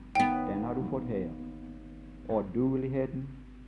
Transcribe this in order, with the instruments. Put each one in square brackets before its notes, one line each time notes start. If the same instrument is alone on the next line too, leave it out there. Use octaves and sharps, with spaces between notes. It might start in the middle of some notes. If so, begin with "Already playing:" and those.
[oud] D#2 B3 [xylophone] G5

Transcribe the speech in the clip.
den har du fått her. Og dueligheten,